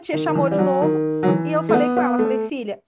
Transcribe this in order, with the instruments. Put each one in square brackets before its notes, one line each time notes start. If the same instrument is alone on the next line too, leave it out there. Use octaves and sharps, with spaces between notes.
[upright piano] D#3
D#3
E3
G3
F#3
D#3
F#3
E3
A3
B3
B3
A3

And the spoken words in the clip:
tia chamou de novo e eu falei com ela, falei, filha,